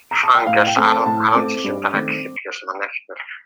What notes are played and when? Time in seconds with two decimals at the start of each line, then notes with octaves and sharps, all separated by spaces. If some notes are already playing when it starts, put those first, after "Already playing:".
0.11 A#5
0.23 A5
0.35 G5
0.47 A2 F5
0.67 G5
0.76 A3 C4
0.86 A5
1.06 A2 A5
1.35 A3 C4 D6
1.64 G2
1.93 D#3 A3 C4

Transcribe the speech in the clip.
Фан гэл 10 10 жилийн дараа гэхэд тэгэл манай ихнэр